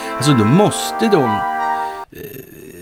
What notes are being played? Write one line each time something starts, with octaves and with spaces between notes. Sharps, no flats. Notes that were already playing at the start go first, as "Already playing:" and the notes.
Already playing: A3 C4 E4
A#3 D#4 G4
B5
A#5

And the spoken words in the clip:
alltså då måste de, eh,